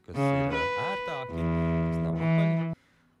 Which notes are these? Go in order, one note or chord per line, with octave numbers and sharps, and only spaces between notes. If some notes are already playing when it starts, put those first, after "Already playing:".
C#3
B4
E2
E3